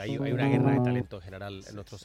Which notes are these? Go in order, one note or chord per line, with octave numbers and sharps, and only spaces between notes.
C#3
C#3
B2
C#3
B2 D#3
C#3
B2